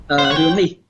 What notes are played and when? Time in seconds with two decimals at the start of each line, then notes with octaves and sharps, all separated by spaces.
0.19 C5
0.24 F#5
0.30 C#5
0.36 G5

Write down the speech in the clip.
រឿងនេះ